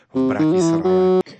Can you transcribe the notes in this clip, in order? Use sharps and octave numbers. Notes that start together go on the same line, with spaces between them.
C3
D#3
F#3
E3
F#3